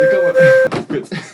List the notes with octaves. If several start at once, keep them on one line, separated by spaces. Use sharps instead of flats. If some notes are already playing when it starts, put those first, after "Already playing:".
Already playing: C5
C5